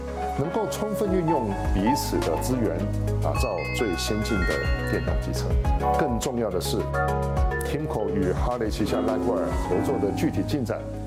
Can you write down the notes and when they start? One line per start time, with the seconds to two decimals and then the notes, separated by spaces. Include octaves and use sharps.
0.17 F#5
0.44 C#4
0.67 C#4
1.04 E4
1.28 A5
1.51 C#5
1.86 A5
2.14 F4
2.33 A5
2.53 D4
3.35 C#6
3.58 C7
3.80 F#6
4.29 F6
4.42 A#6
4.63 F7
4.84 A6
5.81 B4 D5 F#5 G#5 B5 C#6
6.93 A#4 C#5 F#5 D#6 F6 A6
7.50 A#4 A6
8.00 A4
8.86 E3 C4 F4 F#4 A4 D#5
9.48 E5 A#5
9.70 F2 E3 D4 G5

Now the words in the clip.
能够充分运用彼此的资源，打造最先进的电动机车。更重要的是，Timco 与哈雷旗下 LiveWire 合作的具体进展，